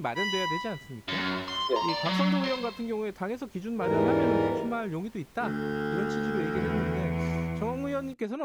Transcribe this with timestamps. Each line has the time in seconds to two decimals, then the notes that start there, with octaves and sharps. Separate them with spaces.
0.16 B5
1.08 F#2
1.48 C6
1.76 A#5
1.88 D5
2.06 F#3
2.44 C5
3.78 E2 G#2 E3 G3 A#4
5.41 D2
6.52 E2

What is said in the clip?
마련돼야 되지 않습니까? 네. 이 곽상도 의원 같은 경우에 당에서 기준 마련하면은 불출마할 용의도 있다 이런 취지로 얘기를 했는데 정 의원님께서는